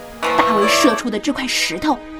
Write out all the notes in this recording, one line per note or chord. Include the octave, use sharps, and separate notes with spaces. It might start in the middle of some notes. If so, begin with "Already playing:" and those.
E3 F3 A3
E4 C#5 D5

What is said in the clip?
大卫射出的这块石头